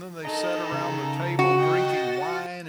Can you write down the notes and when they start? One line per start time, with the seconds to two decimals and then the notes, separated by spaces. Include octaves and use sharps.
0.25 D#3 A4 D#5 A#5
0.72 C#3
1.39 F#4
1.57 D#5 G5
1.88 A6